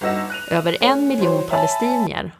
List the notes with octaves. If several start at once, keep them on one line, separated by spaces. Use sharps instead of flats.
G1 D#4 F#4 E6 A#6 E7
F#6 D#7 F7
A3 C#4 C#5
E3 F#3 C5 C#5
C#5 E5 G#5 A5 B5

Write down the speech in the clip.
Över en miljon palestinier